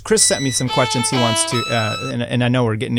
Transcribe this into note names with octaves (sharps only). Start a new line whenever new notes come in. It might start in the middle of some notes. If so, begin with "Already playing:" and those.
B6
A4
E4
E6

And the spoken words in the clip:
Chris sent me some questions he wants to, uh, and, and I know we're getting